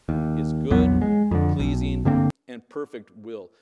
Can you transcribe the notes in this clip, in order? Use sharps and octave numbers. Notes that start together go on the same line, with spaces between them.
D#2
A#1 E2 F#3 B3
G#3
F2 D3
B1
G2 D3 A#3 C4